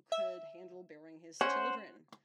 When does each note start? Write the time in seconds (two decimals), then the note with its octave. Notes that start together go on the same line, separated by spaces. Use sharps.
0.12 E5
1.41 C#4 C5 F#5